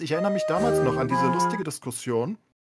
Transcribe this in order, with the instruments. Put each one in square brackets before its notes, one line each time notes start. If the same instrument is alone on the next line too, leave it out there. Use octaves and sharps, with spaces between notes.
[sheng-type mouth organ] D#5
[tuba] D#2 [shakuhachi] G4
[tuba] F3 [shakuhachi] F4 [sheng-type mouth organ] G#4 [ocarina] B5